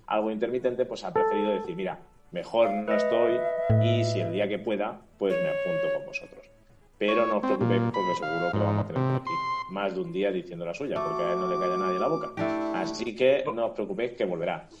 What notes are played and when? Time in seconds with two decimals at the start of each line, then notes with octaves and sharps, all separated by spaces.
1.16 A4
2.63 F5
2.88 B4 D#5 E5
3.70 A2
5.30 C#5
7.08 C#5
7.43 C4
7.61 A#2
7.94 B5
8.22 F5
8.53 G#2
8.96 C3
9.27 C6
10.96 A3 F#4 D6
12.37 A3 D4 E4 G4